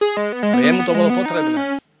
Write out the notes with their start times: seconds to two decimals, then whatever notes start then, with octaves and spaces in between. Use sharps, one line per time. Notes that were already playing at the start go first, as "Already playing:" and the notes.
0.01 G#4
0.17 G#3
0.32 B3
0.43 G#3
0.54 B3
0.64 B3
0.79 B3
0.95 G#3
1.10 B3
1.26 D#4
1.57 C#4